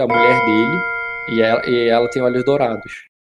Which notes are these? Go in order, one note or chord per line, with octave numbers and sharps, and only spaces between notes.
A#4 F5 B5 F6 C7 C#7